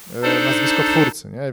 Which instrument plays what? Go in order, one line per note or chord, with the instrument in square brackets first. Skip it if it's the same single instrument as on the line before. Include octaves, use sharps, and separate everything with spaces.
[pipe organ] D4 D#4 A4 C5 D5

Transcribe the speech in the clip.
nazwisko twórcy, nie?